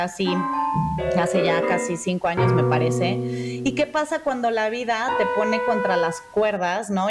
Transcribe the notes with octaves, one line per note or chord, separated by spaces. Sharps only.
C#4 D4 G#5 A#5 C6
A5
F#4 C5 C#5 D#5 E5
C4 D#4 G4 A#4 C5 D5
A#3 B4 B5 D#6 A#6 C7
B2 A#3
B4 A#5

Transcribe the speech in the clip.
así, hace ya casi cinco años me parece. ¿Y qué pasa cuando la vida te pone contra las cuerdas, ¿no?